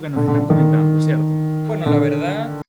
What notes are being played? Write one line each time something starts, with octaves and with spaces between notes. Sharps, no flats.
D3
D3
D3
D#3
D3